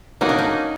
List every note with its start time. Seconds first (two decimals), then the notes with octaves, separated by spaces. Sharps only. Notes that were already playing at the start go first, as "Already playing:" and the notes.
0.21 A#3 C#4 D#4 F#4 A#4
0.29 D4
0.38 D#4